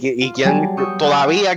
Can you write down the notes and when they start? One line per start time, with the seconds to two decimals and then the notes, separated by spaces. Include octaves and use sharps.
0.22 F4
0.44 F#3 G3 B3 G#4 G#5 A5
0.77 C#6 D#6 E6 G6 C#7
1.04 F#5 G#5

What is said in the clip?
y, quién, todavía